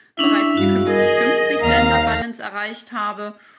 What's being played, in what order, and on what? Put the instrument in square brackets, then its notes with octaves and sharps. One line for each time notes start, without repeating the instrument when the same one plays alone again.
[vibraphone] C#4 D4 E4 [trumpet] E5
[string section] G2 [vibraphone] E4 F#4 F5
[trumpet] G#4 [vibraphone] A#4 [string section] D#5
[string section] D#2 F5 [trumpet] A#5